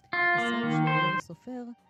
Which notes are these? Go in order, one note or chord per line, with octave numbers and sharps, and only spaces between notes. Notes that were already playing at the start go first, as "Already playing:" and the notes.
F4
A#3
D#3
C5